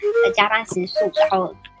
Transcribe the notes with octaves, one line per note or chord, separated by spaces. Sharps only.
G#4
A#4
D#5
D#5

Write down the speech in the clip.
的加班时数，然后。